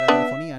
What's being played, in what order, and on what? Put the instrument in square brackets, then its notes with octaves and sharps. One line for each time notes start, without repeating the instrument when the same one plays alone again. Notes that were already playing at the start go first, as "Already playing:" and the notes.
Already playing: [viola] E5
[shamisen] B3 D4